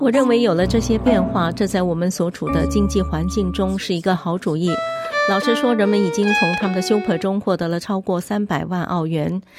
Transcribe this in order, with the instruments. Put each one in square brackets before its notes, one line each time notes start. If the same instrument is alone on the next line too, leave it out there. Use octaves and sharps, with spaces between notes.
[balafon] C#4 C6
[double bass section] B1 G2
[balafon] A3 C4 E5
[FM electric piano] D2 C#4 D6
[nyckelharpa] E5
D5
D4
A#4
G#5
F#4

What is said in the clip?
我认为有了这些变化，这在我们所处的经济环境中是一个好主意。老实说，人们已经从他们的 super 中获得了超过三百万澳元。